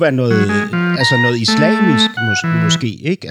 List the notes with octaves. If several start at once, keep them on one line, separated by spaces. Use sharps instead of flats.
F#3
G#3
F3
A#5
A3
F#5
E3